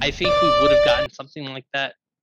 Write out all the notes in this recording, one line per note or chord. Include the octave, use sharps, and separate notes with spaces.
D5